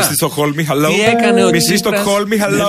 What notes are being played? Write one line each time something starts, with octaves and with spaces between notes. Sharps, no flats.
A#3